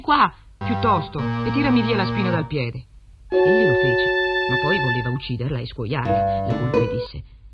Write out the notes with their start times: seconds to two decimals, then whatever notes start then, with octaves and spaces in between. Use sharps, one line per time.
0.61 G2
1.18 A#2
3.32 F#4 C#5 A5
6.05 G2
6.50 D3
6.74 B4